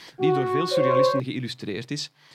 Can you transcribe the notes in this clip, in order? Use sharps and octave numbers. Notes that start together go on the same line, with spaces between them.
F#4
C5 C#5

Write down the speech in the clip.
die door veel surrealisten geïllustreerd is.